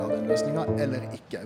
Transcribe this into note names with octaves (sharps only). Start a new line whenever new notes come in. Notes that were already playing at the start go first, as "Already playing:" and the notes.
Already playing: A2 D4 C5
D5
A3 D#5
A2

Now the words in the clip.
av den løsninga eller ikke.